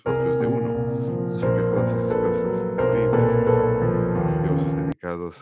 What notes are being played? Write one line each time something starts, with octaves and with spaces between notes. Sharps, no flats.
C2 G#4 A#4
A#2
C2
F3
A#1 A#4 C5
B4
A#2 A#4 C5
A#1 A4 B4
F#3
B1 A#4 C5
A#2 A4 B4
B1 A4 B4
F3
D#2
C#3